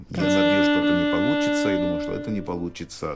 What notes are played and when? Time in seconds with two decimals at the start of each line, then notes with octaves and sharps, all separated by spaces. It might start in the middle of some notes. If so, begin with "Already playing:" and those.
0.20 D4
0.84 D4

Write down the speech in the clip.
Я надеюсь, что это не получится. Я думаю, что это не получится.